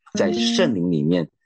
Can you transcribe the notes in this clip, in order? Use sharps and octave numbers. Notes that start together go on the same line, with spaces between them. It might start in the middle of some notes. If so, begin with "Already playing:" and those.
G#3
F4
A#3